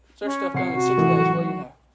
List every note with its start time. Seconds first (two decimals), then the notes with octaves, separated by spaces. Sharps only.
0.23 C#4
0.54 C3 F#5 C7
0.74 F#4
0.98 A1 E3
1.18 F#3